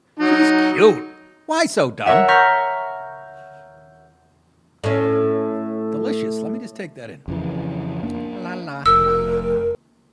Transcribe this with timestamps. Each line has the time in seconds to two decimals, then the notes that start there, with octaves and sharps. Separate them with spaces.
0.20 F#3 D#4
2.06 A#4 C#5 E5 F#5
2.28 A#5 C#6 F6 G6 A#6 B6
4.84 A2 C#4
7.28 F2 C#3 E3
8.03 A#3 D4
8.86 F1 A#4 E6